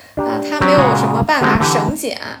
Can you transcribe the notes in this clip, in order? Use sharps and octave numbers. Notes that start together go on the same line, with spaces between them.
D4 G4 A#5
F#3 C4 G4
A#2 C#3 G#3 F#4 G#4 F#5
D3 G#3 A#3 C4 F#4 G4
D3 E3 G4 F#5